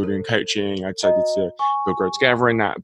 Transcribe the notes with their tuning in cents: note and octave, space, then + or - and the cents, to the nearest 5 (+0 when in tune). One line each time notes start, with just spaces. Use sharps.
A4 +40 C5 +35
F#4 -40 D#5 +0 A#5 +0
G#5 +0 C#6 +0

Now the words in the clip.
you're doing coaching. I decided to build grow together in that.